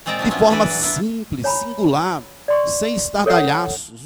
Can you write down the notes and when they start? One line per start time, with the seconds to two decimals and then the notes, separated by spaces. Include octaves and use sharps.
0.06 A#2 G#3 C4 F4 D5 A#5
0.19 F3 F#3 D4
0.31 B3 C#4 E4 F4
0.50 E3 D4 A4 B4 D5
0.70 F#3
0.81 D4 E4 F4
1.44 C#5 G#5 A#5 B5
2.48 D5 C6 C#6
3.26 A4 C#5 E5 F#5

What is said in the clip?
de forma simples, singular sem estardalhaços.